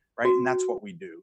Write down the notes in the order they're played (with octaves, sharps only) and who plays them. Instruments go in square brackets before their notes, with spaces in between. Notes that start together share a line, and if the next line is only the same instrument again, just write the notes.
[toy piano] F#4